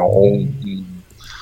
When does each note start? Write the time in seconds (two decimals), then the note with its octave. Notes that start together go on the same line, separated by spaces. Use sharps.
0.08 G#2
0.17 A#2
0.26 C#3